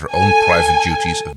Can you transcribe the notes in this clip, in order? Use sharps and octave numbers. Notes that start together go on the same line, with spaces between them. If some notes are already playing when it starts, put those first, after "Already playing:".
A4 G#5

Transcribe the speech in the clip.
her own private duties of